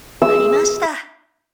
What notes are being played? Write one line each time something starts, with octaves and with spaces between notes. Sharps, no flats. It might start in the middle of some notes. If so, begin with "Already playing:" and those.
G#4 E6